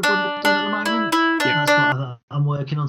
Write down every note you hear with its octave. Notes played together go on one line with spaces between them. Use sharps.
D4
D4
E4
E4
D4
D4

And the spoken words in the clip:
of Wimbledon at the moment? Yeah, that's what I, am working on.